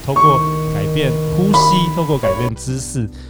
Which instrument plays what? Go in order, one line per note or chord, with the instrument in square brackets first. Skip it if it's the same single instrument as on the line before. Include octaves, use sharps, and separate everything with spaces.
[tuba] D#3 [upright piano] C#6
[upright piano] B5
C#5